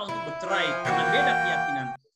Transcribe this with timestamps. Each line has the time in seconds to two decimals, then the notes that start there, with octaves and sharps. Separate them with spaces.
0.09 E4
0.43 F3
0.72 G#5
0.85 E3 A#3 F#4 G5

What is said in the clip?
untuk bercerai karena beda keyakinan,